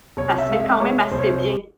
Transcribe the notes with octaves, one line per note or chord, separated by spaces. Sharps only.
C2 C#5
E5
G#3 F5
E5
G#3 C#5
C2 C5
C#5
C5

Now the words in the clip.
ça se fait quand même assez bien